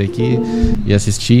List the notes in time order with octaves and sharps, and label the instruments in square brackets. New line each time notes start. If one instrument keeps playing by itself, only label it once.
[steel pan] F4
A4
A#3